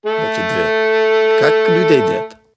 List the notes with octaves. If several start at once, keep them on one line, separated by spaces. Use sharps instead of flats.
A3 A4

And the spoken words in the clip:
Вече две. Как дойде идеята?